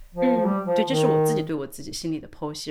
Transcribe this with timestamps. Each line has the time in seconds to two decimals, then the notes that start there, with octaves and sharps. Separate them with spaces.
0.14 F3
0.37 F3
0.45 G3
0.66 F3
0.87 D#3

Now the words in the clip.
嗯，对，这是我自己对我自己心里的剖析。